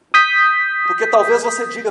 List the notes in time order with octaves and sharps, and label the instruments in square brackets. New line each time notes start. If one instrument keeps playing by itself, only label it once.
[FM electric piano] D#6 G6 B6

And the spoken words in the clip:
Porque talvez você diga